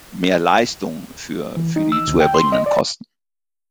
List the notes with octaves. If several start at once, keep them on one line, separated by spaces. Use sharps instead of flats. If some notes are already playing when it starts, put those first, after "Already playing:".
E3
D#4
E6
D2
G5
C6
D#5
D5